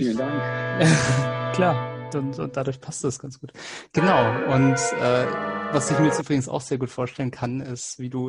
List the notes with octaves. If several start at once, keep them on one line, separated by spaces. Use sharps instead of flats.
B2 B3 D4 E4 A4
A#4 B4 C#5 D5 G5 G#5
F#3 B3 C4 A#4
A#4 B4 F5
G2 D#3 G#3 D5 E5
F#3 A#3 B3 G#4 A#4 C#5